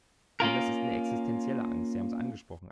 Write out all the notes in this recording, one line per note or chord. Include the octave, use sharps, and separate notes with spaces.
A#3 C#4 F4 A#4